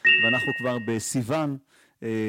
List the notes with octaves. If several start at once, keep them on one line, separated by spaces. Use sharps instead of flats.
A#6 E7 F7